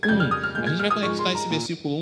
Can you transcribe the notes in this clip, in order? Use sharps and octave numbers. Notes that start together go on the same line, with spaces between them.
G#6
F2 C#3 G3 G6
F6
D#6
F6
A#2 G#3 G6
G#6
F6
D#6
G#2 F3 G#3 C#6
C6
A#5
A#2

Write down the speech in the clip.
1. A gente vai conectar esse versículo